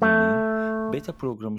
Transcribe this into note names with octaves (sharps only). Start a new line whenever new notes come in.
A3